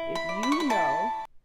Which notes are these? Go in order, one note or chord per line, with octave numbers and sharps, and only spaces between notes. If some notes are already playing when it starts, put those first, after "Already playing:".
Already playing: E4
B5
D5
B5
C#6
B5
E4 A5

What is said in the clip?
If you know